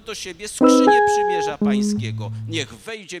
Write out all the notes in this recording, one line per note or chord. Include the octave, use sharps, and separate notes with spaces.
C4 D#4 B4 E6
G#4 G#5 G#6
G#3
A2